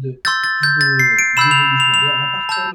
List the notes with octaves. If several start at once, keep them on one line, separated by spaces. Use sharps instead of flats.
C6 E6 G6 A6
A6
G6
A6
C7
D7
B5 E6 G6 E7
F7
F7
F7
A5 E6 G6